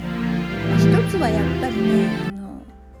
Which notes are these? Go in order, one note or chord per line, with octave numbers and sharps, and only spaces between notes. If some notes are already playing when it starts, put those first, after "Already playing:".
Already playing: D3 F3 A#3
F4
A2 E3 G3 A#3 G4
E2 C3 E3
F4
D3 F3 A3 G4
A4